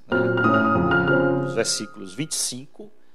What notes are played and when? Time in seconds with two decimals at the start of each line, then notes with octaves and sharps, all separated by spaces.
0.12 A#2 F#3 C4 F6
0.37 F6
0.44 A2 A3 C#4 D#6
0.54 F6
0.64 D#6
0.75 F2 C#3 F3 D#6
0.91 F6
1.08 C#3 F3 C4 F6